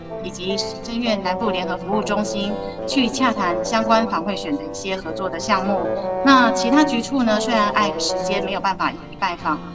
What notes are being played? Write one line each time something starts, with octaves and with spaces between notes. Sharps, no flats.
A3
A3
G3
F#3
F#3
E3
C3
B2
A2
A2
G2
A2
C3
B2
A2
G2
A2
G2
A2
G2
G2
A2
C3
C3
C3
A2
B2
A2
G3
F#3
B3
A3
F#3
C3
D#3
E3
F#3
F#3
E3